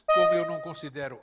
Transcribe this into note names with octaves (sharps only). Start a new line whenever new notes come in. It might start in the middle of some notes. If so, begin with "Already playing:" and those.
D#5